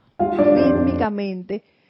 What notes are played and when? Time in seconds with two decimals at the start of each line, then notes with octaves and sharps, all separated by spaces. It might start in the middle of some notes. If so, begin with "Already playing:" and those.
0.19 G3 F4 F5
0.38 G3 D4 D5
0.57 F2 C4 C5
0.75 F2